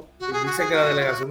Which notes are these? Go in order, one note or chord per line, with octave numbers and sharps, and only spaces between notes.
F#4
G#4
F#4
G#4
F#4
F4
F#4